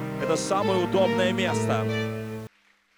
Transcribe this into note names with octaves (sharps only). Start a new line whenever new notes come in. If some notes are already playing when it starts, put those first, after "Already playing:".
Already playing: C3 D#3 G3
C5
A2 G3 A#3 A4
A#4
A2 A3 A#4
D5